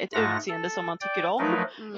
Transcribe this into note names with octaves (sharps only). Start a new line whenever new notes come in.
G#2 A3 F4 F#5 A#6
A4
D5 G5
F3 F#3 A3 D#4 A#4 B4